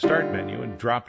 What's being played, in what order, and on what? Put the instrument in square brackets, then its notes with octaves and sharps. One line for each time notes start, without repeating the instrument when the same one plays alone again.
[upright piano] D3 G3 D#4 F4